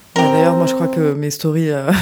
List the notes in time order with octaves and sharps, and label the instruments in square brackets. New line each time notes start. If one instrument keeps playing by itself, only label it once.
[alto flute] C4 [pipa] G4 A#4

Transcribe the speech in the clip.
Ouais, d'ailleurs, moi, je crois que mes stories,